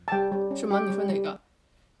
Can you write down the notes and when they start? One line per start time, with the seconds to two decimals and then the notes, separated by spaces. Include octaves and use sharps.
0.08 A5
0.12 G3 G5
0.32 G3
0.51 C#4
0.71 G4
0.90 G3
1.10 G3